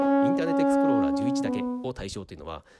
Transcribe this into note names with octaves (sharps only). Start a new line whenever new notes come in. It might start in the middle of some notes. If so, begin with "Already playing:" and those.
Already playing: C#4
C#4
C#4
B3